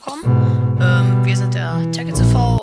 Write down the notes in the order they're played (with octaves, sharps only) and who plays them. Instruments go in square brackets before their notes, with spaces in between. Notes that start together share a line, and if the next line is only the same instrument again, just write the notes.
[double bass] G#2 B2
B2 G3
E3
A#1